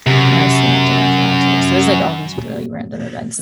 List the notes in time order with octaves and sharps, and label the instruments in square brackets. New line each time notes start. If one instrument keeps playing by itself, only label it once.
[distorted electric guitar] F#2 [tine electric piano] C3